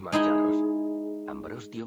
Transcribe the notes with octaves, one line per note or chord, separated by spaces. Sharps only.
G#3 D#4 E4 G#4